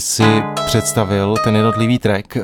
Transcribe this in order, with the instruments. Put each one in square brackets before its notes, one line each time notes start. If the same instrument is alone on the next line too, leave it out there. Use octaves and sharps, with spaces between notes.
[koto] D3 G#3 B4
[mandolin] E5
D#5